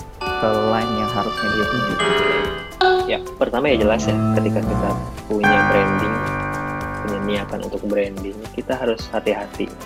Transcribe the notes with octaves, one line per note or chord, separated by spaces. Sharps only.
F#4 D5 A5
G6
D2 E3 G3 G#4 D6 F#7
F#4
D2
A2
B1
G1 G5 G6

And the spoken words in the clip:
ke line yang harusnya dia tuju hmm, gitu. Okay. Ya pertama ya jelas ya ketika kita punya branding punya niatan untuk branding kita harus hati-hati